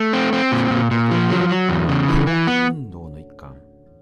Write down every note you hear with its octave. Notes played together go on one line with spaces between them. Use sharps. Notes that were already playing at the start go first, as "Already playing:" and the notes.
Already playing: A3
C4
C4
A#2
A#2
A#2
F3
F#3
F#3
E2
C#3
E3
E3
B3